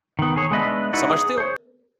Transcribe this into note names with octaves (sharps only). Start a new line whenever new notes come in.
D#3 B3
G#4 C#5
G#3 B3 D4 B4 D#5 E5
D#4 E4 F#4 B4 D5
G#4
C5 C#5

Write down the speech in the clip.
سمجھتے ہو